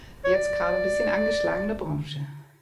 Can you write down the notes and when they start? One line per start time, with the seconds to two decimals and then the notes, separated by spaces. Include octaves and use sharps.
0.25 C#5
0.35 D5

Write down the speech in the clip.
jetzt gerade ein bisschen angeschlagene Branche.